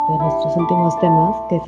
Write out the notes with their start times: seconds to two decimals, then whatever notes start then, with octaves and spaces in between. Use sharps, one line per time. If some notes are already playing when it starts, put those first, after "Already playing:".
Already playing: D4
0.20 G3 E4
0.58 A3 E4 D6
0.78 C6
0.97 A3 A5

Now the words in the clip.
de nuestros últimos temas, que es